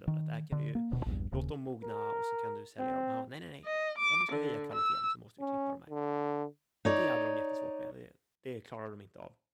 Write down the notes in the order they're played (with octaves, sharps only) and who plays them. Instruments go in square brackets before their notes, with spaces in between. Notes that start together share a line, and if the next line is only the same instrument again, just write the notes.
[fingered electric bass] D#3
D3
A#3
D1 D2 B2
A#1 E2 G2
D#1 D#2 C#3
[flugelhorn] A#4
C4
[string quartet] D#5
D6
D3
E6
[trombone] C#4
D3
[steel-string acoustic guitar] D#4 C#5 D5